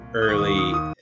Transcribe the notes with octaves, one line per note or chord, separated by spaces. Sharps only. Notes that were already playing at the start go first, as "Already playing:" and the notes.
Already playing: C2 A#2
D#6
D#3 C#6
D#2 D#6
C#6
D#6
D#6